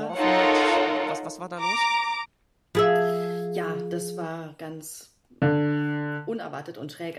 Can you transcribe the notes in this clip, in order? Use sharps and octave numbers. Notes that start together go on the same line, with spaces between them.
D#4 F4 A4 A#4 C#5 F#5
A#5 D6
F3 G#4 E5
D3